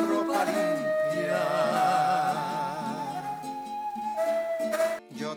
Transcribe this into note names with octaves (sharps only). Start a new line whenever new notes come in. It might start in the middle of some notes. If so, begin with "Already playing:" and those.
Already playing: E4
G#5
F#5
E5
D#5
F#5
A5
A5
G#5
F#5
G#5
E5
D#5
E5